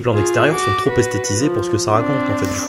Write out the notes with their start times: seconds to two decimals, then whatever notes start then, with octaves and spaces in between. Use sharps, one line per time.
0.11 F4 G#4
0.51 F#4 D6
0.88 F#4 B4
1.38 F3
1.91 C4 D4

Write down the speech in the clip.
plans d'extérieur sont trop esthétisés pour ce que ça raconte en fait. Du coup.